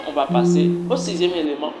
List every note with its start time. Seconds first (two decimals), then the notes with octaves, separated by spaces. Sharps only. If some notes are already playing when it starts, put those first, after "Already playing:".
0.30 F3